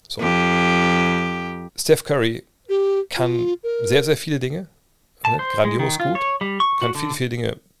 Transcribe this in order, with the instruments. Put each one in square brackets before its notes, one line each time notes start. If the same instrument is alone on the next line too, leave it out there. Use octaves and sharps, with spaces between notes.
[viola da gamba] F2 G4
[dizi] G4
F4
A#4
[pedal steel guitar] A5
C5
G#3
D#3
F4
C#5
G3
C#6
F#4
D3